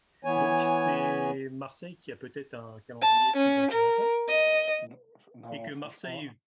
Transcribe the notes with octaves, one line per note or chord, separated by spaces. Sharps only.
E3 B3 C#5 G#5
A5
C#4
A#4
D#5